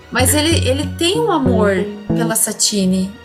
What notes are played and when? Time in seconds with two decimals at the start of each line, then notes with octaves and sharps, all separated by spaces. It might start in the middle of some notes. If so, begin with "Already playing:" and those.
0.20 F#2
0.52 F#2
0.83 F#2
1.15 D#3
1.46 F#2 F#3
1.78 G#3
2.10 E3 A3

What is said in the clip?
Mas ele, ele tem um amor pela Satine.